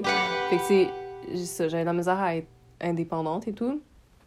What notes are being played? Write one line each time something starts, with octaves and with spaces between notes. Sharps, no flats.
G4 B4 F#5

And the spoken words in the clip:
Ouais. Fait que tu sais, j'avais de la misère à être indépendante et tout.